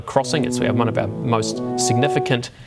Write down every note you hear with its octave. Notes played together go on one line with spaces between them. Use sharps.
B2
A2 E3
B2 F#4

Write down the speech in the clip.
crossing. It's one of our most significant